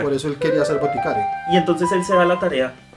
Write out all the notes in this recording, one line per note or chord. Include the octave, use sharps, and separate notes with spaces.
B4
C5
D5
E5
F5
G5
B5
C6
C6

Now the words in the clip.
Y por eso él quería ser boticario. Y entonces él se da la tarea